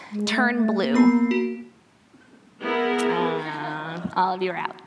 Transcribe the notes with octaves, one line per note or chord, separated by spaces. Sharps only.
G#3
A3 A6
A3
A#3
B3 B5 C7
F#4
B3 E4 G#4 A#4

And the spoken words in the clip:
Turn blue. Uh, all of you are out.